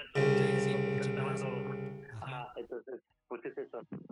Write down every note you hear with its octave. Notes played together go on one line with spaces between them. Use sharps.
C2 C#3